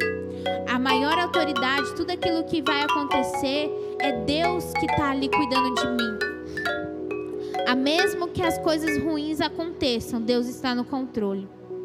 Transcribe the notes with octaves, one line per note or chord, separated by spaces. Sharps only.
A4 G#6 B6
C#5 F#5
A4 A5 C#6
B5 D6
C#5 F#5 C#6 F6
C#6 F6
G#4 D6 F#6
C#5 F#5
G#4 C#6 F6
F6
B5 D6
C#5 F#5 A5 C#6
G#5
G#4
D5 F#5
G#4 G#5
G#5
D5 F#5 A5
G#4 G#5 B5
B5 D6
D5 F5 C#6 F6
F6 G#6
G#4 F#6 A6
A6
D5 F5 F6 G#6
G#4
C#5 F#5
G#4 F#6 A6
C#5 F#5
G#4 A6 C#7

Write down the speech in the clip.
A maior autoridade, tudo aquilo que vai acontecer, é Deus que está ali cuidando de mim. A mesmo que as coisas ruins aconteçam, Deus está no controle.